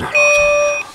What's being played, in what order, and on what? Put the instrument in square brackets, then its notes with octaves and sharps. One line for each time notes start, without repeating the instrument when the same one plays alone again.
[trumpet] D5 [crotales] D#7